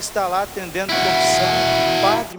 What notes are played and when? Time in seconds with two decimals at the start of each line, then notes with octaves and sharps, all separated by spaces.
0.89 E4 F#4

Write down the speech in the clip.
está lá atendendo confissão. Padre,